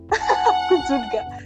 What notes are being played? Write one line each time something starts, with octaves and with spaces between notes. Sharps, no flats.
F#5 G#5 A5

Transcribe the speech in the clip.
aku juga.